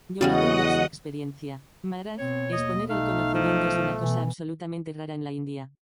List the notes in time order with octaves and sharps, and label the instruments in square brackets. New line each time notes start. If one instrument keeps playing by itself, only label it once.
[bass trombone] E2 [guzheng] C#3 G3 G#3 [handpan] F#4 [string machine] D#5 F#5 D#6
[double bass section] B2 [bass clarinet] C4 [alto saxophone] C#5
[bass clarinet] D#2 [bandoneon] D#5
[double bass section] B1 [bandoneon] A3 [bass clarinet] D#4 [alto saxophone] F5
[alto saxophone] F3
[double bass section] B2 [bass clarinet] E3